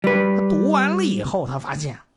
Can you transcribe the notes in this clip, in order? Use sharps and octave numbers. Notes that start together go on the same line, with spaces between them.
G3 B4